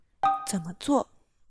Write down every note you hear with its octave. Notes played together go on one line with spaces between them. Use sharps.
G5 D#6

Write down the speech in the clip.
怎么做？